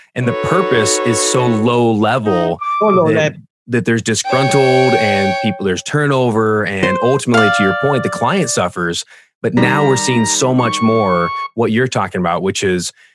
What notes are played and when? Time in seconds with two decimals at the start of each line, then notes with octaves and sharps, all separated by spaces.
0.25 D#4 F#4 A4 B4 C#5
2.25 D#4
2.61 D6
4.25 C#5 G5
6.83 C5
7.34 D5 F5
9.57 D#3 G3 A#5
10.59 C#6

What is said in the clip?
And the purpose is so low level so low that, that there's disgruntled and people, there's turnover. And ultimately, to your point, the client suffers. But now we're seeing so much more what you're talking about, which is